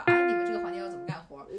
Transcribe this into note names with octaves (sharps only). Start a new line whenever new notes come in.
F4